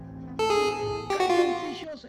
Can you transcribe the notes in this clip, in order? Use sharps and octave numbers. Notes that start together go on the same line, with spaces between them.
A4
G#4
G4
F#4
F4